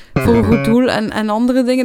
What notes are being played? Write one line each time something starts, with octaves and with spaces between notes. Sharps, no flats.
C3
F2
A2
F#2
C#3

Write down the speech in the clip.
voor een goed doel en, en andere dingen.